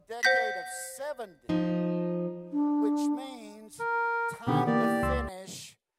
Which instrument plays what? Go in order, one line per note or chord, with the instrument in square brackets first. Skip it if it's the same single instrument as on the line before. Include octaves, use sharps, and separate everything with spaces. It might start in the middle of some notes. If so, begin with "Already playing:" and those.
[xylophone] C5 F#5 G6 A#6 B6
[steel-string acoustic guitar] F3 D#4
[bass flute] D4
[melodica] A#4
[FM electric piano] B2 D3 D#3 [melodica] B3 G4
[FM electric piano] E3 A#3 [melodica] G4 D5
[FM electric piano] C#2 C6 E6